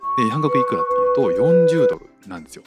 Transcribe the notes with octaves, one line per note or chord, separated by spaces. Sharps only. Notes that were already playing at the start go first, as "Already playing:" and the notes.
C#6
B4
B4
B4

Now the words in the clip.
で半額いくらっていうと40ドルなんですよ。